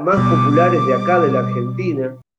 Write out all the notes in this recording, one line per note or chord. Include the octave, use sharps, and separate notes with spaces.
B2 G3 D6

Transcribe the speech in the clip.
más populares de acá, de la Argentina,